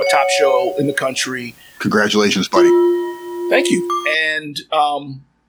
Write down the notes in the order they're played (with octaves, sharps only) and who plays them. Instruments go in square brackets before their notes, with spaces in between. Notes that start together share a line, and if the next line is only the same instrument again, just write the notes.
[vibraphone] C#5 F#5
[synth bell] F4
D6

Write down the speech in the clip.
a top show in the country congratulations, buddy. Thank you. And um,